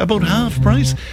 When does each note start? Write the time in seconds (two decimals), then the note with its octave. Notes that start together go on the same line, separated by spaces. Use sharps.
0.12 D#2
0.52 C3